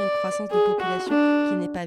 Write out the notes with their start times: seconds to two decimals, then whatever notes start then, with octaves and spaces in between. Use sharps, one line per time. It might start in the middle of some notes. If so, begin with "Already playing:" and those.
Already playing: D5
0.51 G#4
0.80 F#4
1.09 D4